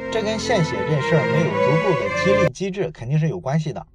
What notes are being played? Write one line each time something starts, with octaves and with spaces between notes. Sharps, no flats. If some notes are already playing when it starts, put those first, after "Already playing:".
Already playing: F2 C3 F3 A3 A#4 C5
A4 B4
A2 E3 G3 A#4 C5
B4 C#5
F#2 D3 F3 C5 D5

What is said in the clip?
这跟献血这事儿没有足够的激励机制肯定是有关系的。